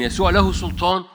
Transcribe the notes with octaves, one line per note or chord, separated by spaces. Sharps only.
E2
E2
F#2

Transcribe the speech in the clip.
يسوع له سلطان